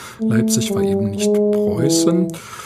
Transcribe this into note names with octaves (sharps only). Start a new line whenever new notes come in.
A3
G3
G#3
E3